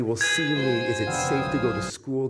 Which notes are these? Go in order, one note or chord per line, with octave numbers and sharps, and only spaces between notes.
G#4 B4 G#6
G#3 F4 F#4 C5 G#5
F1 D3 B3 C4 F5
B1 F5 D#6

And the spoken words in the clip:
will see me. Is it safe to go to school?